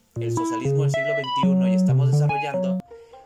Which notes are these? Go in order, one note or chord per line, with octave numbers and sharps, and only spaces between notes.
A#2
E4
C#3
E5
B5
F#3
C3
D3
G#5
F#3